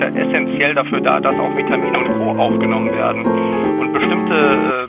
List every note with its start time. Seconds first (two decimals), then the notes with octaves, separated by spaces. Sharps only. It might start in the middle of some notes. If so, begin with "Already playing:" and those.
Already playing: D3 F3 A3 C4 E4 F4 G4
0.14 F3 A3 C4
0.53 D3
0.91 F3 G#3 C#4 F#4
1.30 D3 G4 A4
1.56 G4 A4
1.69 F3 G#3 C#4 F#4
1.82 A4 B4
1.98 C5
2.08 A2 B4 C#5
2.34 A#4 C5
2.47 F3 A3 C4
2.60 B4 C#5
2.86 A2 B4 C#5
3.24 F3 A3 C4 A#4 C5
3.53 G#4
3.63 D#3 G4 A4
3.95 G#4
4.02 F#3 A3 G4 A4
4.41 D#3 G4 A4
4.51 A4